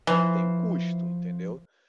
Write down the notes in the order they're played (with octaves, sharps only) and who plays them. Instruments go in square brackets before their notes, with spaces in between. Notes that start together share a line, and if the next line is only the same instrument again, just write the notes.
[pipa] E3 [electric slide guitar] F3 C5